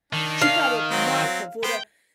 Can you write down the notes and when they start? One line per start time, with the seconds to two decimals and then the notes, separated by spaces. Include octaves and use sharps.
0.13 D#3 D4
0.42 F5
0.91 F#3 C4
1.63 B3 C5 G5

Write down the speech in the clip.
Չի կարող մարդը, որը